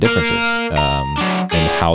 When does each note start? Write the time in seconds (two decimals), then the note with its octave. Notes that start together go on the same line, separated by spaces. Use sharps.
0.05 A#3 A#4
0.78 A#5
1.18 F#3 D4
1.51 G#4 D5